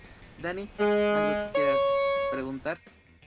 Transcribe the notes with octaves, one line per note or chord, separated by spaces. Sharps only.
G#3
C#5